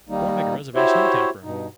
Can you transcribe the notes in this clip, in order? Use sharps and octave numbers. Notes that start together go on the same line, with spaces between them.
D#3 G3 A#3 D#4
E4 F#4 G4 C5 C#5 E5
G2 B2 D#4